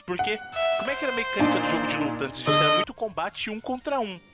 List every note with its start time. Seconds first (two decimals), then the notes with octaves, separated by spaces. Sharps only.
0.19 F#5
0.54 E5
0.89 C5
1.39 A#2 D4 D#4
2.47 D3 D#5